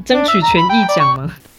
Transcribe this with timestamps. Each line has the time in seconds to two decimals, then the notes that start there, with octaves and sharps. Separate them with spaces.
0.13 D4
0.28 E5
0.43 A#5
0.58 B5
0.69 G5
0.88 D5
1.00 C#6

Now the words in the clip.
争取权益奖吗？